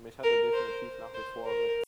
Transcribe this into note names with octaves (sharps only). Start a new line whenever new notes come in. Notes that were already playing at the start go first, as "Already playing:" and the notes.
A#4
C5
C5
A#4